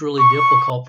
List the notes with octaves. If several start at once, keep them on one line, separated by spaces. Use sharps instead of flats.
C#6